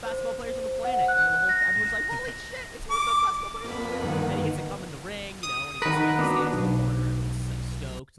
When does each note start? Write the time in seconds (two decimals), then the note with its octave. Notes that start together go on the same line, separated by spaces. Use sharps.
0.05 C5
0.84 F#5
1.08 F#6
1.49 A#6
2.90 D6
3.64 F2 A#3 B3 B4 B5
4.04 G2 D3 D#3 B4 F#5
5.43 D#6
5.82 D#3 A#4 B4 F#5
6.19 B3 D4 F#4
6.53 B1